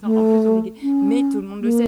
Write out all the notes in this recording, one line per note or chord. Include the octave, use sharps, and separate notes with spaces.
A3
C#4
A#3